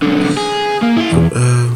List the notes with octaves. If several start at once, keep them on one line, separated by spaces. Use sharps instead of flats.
B1 D3
G#4
A#3
E4 C6
E2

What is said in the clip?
خب